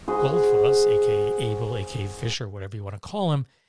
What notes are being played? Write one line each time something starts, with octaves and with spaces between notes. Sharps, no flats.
F#4 G#4 C5 F#5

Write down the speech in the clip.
Goldfuss, aka Abel, aka Fisher, whatever you want to call him,